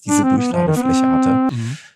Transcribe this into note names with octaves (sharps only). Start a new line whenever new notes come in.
D4
C4
B3
F3
D#3
B3
C4